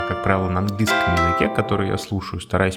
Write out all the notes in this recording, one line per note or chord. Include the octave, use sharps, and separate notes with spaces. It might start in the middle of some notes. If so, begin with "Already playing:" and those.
Already playing: F4 A#4 D5 F5
E4 G4 C5 F5
E5